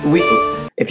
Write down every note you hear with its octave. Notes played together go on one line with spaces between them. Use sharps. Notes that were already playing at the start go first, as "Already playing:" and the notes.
Already playing: D2 D3 A3
D5
A#3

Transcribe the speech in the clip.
we if